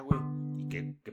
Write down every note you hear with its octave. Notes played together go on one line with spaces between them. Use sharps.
D3 B3